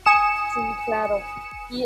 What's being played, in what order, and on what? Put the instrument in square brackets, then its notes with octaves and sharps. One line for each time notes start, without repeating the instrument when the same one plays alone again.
[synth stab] G#5 D#6 C#7 E7